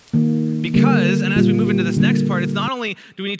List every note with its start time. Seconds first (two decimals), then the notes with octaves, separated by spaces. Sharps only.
0.14 D#3 A#3
0.74 D3 G3 A#3
1.36 A#2 G3 A#3 F4
1.66 G4
1.97 D3 G3 A#3